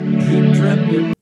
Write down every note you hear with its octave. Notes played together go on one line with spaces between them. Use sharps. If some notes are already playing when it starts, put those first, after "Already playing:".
Already playing: D3 F#3 A3
E3 A3 E4